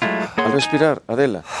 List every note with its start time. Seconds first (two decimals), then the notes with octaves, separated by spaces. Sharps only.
0.02 F#3 G#3 A3 E4 F4
0.38 A#3 G#4 C#5 F#5 C6
0.59 D#4 G#5